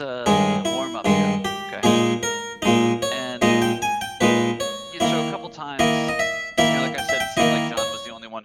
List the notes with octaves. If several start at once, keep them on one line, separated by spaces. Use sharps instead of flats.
G2 D#3 G#3 G#4
E4
G2 D#3 G#3
G4
A#2 G#3 D#4 G#4
A#4
A#2 G#3 D#4
C#5
A#2 G#3 D#4 D#5
G5
G#5
G5
A#2 G#3 D#4 B4
C#5
D#3 A#3 E4
D#3 A#3 E4 D#5
D#5
E5
D#3 A#3 E4 E5
G5
E5
G5
D#3 A#3 E4 D#5
C#5